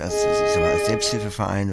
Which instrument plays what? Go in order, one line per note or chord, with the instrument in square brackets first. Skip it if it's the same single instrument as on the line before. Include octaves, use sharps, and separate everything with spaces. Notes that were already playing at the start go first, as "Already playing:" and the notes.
[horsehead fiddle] G#4 D#5